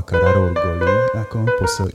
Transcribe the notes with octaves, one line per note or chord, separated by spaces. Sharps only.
B4
C5
D5
B4
C5
B4
A#4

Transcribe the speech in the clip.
care are orgolii, acolo nu poți să